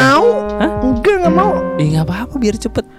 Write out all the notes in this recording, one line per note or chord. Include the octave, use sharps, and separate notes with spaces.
G#3 G#4
F2 F3 F#3 C5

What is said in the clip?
mau? Hah? Enggak nggak mau. Ih nggak apa-apa biar cepet.